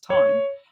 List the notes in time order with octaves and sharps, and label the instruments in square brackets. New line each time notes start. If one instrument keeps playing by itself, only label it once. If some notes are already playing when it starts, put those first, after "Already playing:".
[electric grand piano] C#5